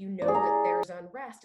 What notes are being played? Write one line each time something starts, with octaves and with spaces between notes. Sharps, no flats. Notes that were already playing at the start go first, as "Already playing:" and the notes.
D5
G#4
A#5